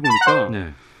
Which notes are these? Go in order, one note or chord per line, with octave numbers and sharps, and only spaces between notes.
A5
B5
A#5
F#5
C5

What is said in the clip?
보니까 네.